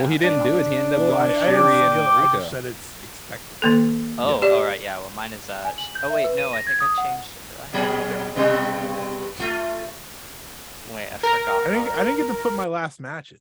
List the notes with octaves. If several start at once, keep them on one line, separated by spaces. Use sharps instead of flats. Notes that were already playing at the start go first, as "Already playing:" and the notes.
D4
G5 D6
D#3 A#3 A4
G4 D5
G#5
F#7
G6
E5
B4
D#7
A#6
G#6
D#6
F#5
A#2 F#3 G#4
G2 B2 G3
A3 F4
A#4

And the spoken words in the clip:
well, he I mean, didn't do it. He ended up Well, going I didn't Shuri and it. I just said it's expected. Oh, all right, yeah. Well mine is uh sh- oh wait, no, I think I changed it, did I? wait, I forgot. I didn't. I didn't get to put my last match in.